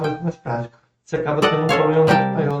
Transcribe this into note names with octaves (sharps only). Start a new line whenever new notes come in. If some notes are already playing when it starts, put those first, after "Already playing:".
G5
A4 D5 D#5 F#5 A5
C#4 A4 C#5 F5
C3 G3 G4 A#4 G5 A5